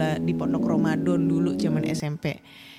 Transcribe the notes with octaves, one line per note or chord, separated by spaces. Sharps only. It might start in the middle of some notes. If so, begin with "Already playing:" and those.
Already playing: E2
F#2
A#2
G#2
F#2
G#2
A#2
D#3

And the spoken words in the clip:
di Pondok Ramadan dulu zaman SMP.